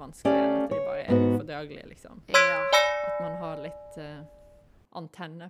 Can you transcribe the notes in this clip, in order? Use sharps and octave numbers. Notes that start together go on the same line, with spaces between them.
A3 C#4 G4 D5 F5
C#5
G#2 B3 F#4
C#5 C6 E6 G#6 B6 D7
D5 G#5 B5 E6 A#6 C#7